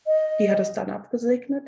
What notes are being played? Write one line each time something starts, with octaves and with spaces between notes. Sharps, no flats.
D#5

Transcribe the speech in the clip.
die hat es dann abgesegnet.